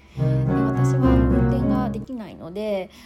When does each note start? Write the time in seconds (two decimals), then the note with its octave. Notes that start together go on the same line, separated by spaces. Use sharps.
0.17 C2 C3 D#3
0.45 C3 D#3 F#3 C#4
0.74 C3 F#3 C#4
1.02 C2 A#2 F3 C4
1.30 C3 F#3 A#3
1.58 G#2 D#3 G#3 C#4